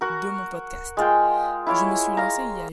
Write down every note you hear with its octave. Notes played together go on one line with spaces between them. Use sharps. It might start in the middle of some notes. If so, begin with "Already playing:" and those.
F#4 A#4
G#3 F4 G5
E4 F4 C#5 D6
F5 A#5